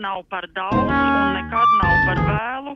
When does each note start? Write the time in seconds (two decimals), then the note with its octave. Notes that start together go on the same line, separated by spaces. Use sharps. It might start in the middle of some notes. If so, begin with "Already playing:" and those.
0.72 F1 G#2 B2 C5
0.89 D#2 C#4
1.55 D6
1.82 G1 D2 G2 A5
2.02 C2
2.16 G1 D2 E3 G#4